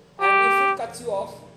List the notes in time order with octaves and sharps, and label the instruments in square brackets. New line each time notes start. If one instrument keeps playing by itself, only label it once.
[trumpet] G4